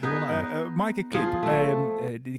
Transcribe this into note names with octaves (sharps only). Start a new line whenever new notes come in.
B3 D#4 G#4 B4
D#4
F3 F4 G#4
A3 A4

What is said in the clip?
doe wel Maaike Klip, ehm, die